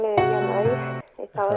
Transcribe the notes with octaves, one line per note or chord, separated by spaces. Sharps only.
C3 F#4 F#5
A3
C3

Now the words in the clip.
le debía a nadie, estaba